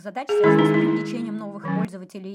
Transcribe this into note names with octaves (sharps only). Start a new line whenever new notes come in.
G#4
D#3 G#3 C#4 E4
D#4
E4
D#3 F#3 C#4